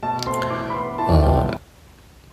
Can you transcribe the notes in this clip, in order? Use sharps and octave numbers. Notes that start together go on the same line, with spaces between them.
B2 A5
A3 C4 C6
C6
E3 D6
B5
B3 C6
E3 A5
G3 B3 G5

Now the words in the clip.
呃，